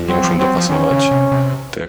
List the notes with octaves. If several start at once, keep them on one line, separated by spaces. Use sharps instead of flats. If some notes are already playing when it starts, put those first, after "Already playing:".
F#3 C4
F3
F#3 C4
F3
D#3 C#4
C#3
C3
C3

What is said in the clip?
nie muszą dopasować te